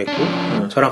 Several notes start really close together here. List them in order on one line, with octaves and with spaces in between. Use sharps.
D4 C#4 F3